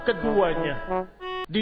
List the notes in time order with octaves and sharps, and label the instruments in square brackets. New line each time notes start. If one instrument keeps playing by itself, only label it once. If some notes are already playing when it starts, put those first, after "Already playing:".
Already playing: [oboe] E4
[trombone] D3
E3
F#3
[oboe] F#4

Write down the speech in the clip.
keduanya di